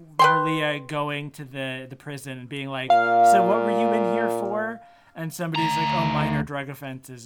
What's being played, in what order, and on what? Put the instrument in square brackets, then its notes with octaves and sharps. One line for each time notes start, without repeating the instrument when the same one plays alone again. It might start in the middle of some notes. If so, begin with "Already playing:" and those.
[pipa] B4 G5 C6
[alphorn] A#2 [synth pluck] F5
[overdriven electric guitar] D2 A#5